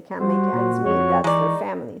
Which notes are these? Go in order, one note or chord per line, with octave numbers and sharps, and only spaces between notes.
G3 F#4 C5
A#2
F2 C#5
E3 G#3 D#4 D5 C#6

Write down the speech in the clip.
can't make ends meet, that's their family.